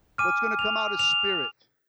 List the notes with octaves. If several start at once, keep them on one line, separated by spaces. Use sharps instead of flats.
G#5 D6 F6 D#7
F7
F7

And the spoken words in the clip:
What's going to come out is spirit.